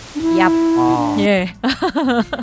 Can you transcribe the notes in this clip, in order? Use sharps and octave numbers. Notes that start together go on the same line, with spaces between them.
D4
E4
D4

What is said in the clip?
얍, 아, 예.